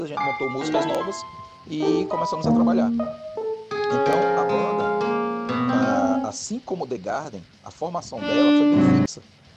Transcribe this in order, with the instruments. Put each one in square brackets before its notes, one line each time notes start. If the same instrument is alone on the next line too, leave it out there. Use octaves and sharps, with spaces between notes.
[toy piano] G#5 [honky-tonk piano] D6 C7
[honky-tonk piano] D#3 [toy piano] F#4 G5
[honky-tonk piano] E4 [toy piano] A#4 E5 A5
[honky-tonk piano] C6
[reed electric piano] D#4 G4 A4
D#5 B5
D#2 A#3
D#5
A4
[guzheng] G#4
C#4
F3
A#4
G#3
F5
A#3
B2
C4
C#4
[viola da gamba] D4
G#2 C3 F#3